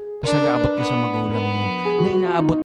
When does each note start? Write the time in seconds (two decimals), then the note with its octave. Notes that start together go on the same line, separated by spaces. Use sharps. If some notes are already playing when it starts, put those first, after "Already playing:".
Already playing: G#4
0.23 D4 A#4
0.41 A#4
0.60 B4
0.78 B3
1.31 B3 A#4
1.85 G#4
1.98 F#4
2.13 F#4
2.26 F4
2.39 D#4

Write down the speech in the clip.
tapos nag-aabot ka sa magulang mo, na inaabot